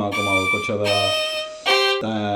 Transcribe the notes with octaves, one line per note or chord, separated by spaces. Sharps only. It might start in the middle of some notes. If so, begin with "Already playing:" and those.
D6
D#5 E7
G4 C5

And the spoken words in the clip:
a, com el cotxe de... de